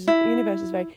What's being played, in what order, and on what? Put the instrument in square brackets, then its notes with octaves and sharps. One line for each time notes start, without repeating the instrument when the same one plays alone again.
[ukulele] E4